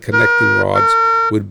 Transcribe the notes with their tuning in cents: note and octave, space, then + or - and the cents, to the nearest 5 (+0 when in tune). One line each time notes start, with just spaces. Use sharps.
A#4 +35
A#4 -40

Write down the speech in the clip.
connecting rods would